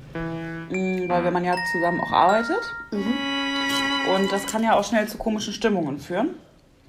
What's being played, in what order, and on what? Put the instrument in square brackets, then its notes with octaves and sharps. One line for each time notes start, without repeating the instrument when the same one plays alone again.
[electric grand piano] E3
D7
E2
[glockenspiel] A#5 A#6
F6
[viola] C#4 B5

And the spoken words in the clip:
Mm, Weil wenn man ja zusammen auch arbeitet. Und das kann ja auch schnell zu komischen Stimmungen führen.